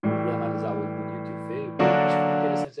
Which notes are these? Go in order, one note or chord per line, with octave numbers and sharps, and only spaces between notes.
A2 E3 G3
D3 F#3 A#3 D4 F#4